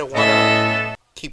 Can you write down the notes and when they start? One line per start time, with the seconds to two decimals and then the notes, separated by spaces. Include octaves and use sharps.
0.14 A2 B3 C#4 A4 D#5 E5